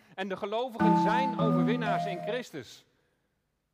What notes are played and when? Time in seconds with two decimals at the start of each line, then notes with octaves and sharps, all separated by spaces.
0.80 F3 G#3 E4 A5
1.39 E3 B3
1.86 D#5 F5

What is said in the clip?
En de gelovigen zijn overwinnaars in Christus.